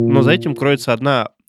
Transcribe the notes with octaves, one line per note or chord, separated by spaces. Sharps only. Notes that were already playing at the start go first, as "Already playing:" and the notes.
Already playing: A#2